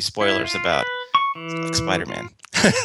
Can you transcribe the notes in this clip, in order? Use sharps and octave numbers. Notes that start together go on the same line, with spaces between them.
E4
F4
B4
C#6
E3
F4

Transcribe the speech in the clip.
spoilers about like Spider-Man.